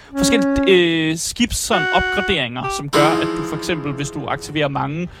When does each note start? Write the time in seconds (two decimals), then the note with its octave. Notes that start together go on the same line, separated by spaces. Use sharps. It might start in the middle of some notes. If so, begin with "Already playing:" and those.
0.12 C#4
1.73 F#4
2.64 G4
2.93 E3 F3 G#3 D#4 E4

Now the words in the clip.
Forskellige øh, skibs sådan opgraderinger, som gør, at du for eksempel, hvis du aktiverer mange